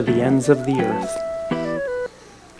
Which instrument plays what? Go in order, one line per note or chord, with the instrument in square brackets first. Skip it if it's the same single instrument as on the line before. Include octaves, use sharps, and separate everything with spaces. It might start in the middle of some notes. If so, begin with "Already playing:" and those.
[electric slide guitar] E2 C#3 F#3 A3 [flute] E5
[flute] F#5
E5
D5
E5
F#5
A5
[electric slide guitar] F#3 A3 C#4 F#4 B4 [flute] G5
[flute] A5
E5
[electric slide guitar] E3 B3 E4 G4 B4 [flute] E5
[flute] D5
C#5
B4